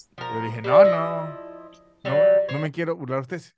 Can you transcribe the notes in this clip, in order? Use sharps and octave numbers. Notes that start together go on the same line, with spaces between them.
F3 A#4
G3 A4 D5
F3 E4 D#5
F#3 G3
C5 C#5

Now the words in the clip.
Yo le dije, no, no, no, no me quiero burlar de usted.